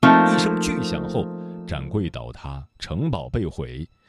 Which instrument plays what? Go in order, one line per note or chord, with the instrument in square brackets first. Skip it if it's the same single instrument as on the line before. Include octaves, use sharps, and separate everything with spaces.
[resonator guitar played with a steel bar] F3 A3 A#3 C4 D#4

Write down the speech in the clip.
一声巨响后，展柜倒塌，城堡被毁。